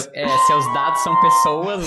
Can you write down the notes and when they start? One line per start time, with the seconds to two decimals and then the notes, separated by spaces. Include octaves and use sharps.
0.24 B3 D4 G4 A#5 C6
0.65 G#3 C#4 E4 G4 B5 C#6
1.07 C4 F4 A#5 C6
1.48 A#3 C#4